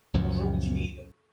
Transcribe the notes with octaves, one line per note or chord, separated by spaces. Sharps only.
C#2 F#2 A#2 F3